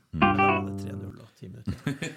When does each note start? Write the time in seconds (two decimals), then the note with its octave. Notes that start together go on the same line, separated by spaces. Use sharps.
0.22 G2 F4 G4
0.39 G4
0.48 E4 F#4